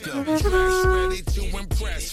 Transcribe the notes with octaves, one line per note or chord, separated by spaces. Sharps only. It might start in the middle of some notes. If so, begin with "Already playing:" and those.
C#4
D#4
G#4
F#4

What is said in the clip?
go. Dress, ready to impress.